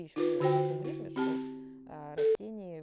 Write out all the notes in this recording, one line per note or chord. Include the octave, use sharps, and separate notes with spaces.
D#4 F4 B4
D3 F#4 C5 G5
E4
C4 G4 A5
A4